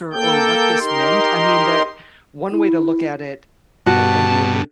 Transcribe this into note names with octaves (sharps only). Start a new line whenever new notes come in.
A#3 A4 G5 G6
D#4 G4 A#4 C6
E4
G2 B2 F#4 A5